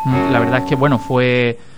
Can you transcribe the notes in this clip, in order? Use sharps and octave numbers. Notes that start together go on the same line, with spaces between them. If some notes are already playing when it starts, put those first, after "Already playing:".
Already playing: A5
F#2 F#3